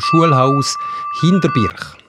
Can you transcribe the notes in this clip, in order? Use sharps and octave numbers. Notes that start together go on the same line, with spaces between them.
D6
D6
D6
D6
D6
D6
D6
D6
F#6
F#6
D6